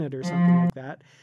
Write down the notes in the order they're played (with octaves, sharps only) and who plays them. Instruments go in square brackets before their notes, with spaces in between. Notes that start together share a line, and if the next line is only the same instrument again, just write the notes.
[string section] F3